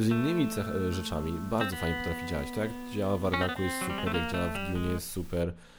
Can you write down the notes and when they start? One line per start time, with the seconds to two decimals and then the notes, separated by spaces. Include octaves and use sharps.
0.11 A3
1.61 C4
1.72 B3
3.34 C#4
3.41 C4
3.49 B3
3.56 C4
3.81 F#3
3.90 G3
3.98 G#3
4.07 A3
4.14 A#3
4.34 A3
4.55 G3
4.75 G#3